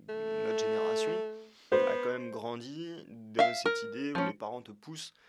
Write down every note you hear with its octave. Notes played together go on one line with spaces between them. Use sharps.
A3
B3 C5
E5 F5
A#4
F3 C#4